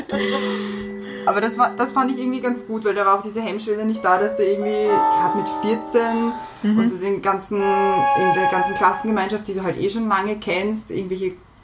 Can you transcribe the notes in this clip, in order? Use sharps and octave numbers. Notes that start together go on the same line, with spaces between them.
G#3 G4 B4 B6
C#5
F#5
G3 D#4 A4
C#5 G#5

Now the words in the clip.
Aber das, war, das fand ich irgendwie ganz gut, weil da war auch diese Hemmschwelle nicht da, dass du irgendwie gerade mit 14 unter den ganzen, in der ganzen Klassengemeinschaft, die du halt eh schon lange kennst, irgendwelche